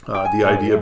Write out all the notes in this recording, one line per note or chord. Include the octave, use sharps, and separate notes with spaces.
G5
G#5
G#5